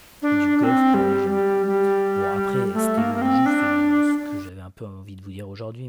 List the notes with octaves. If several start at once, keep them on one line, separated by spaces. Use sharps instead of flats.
D4
D4
C4
G3
G3
G3
A3
A#3
A#3
C4
D4